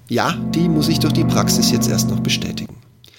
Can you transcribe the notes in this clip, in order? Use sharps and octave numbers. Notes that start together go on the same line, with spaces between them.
D2 B2 F3 A3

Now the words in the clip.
Ja, die muss ich durch die Praxis jetzt erst noch bestätigen.